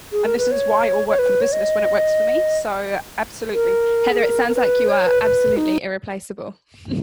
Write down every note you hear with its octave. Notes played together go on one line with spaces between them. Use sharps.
G#4
A#4
B4
C#5
C#5
B4
C#5
D#5
A#4
G#4
A#4
A#4
B4
C#5
B4
B4
D#4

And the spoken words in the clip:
And this is why it will work for the business when it works for me. So, absolutely. Heather, it sounds like you are absolutely irreplaceable.